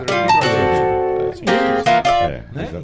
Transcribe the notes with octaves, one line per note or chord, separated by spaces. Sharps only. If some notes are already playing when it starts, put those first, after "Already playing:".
G3 F4
A5 A#5
C4 F#4 A4 D5
A#3 C4 G4 G#4
E3 A#3 B3 F4
F4 D5 E5